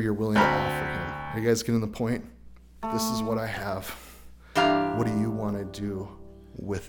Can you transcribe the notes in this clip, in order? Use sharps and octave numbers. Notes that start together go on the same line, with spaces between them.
D2 C4 A#5 B5 F6
A3
G2 E3 D4 G4 F5 A#5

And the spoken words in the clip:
you're willing to offer Him. Are you guys getting the point? This is what I have. What do you want to do with